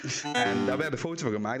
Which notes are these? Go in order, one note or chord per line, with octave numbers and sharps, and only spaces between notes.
D3
B3
G2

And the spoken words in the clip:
en daar werd een foto van gemaakt.